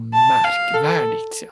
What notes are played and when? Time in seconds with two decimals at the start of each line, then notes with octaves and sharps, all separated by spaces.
0.14 A5
0.44 F5
0.75 A4